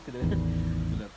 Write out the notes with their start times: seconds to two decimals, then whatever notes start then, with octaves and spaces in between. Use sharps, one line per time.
0.22 A1 E2 D#3